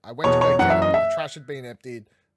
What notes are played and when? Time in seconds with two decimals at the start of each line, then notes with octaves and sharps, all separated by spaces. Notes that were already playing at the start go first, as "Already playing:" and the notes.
0.24 E2 B2 C#5
0.41 C#5
0.59 F#2 E3 F#5
0.70 E5
0.82 D#5
0.94 E5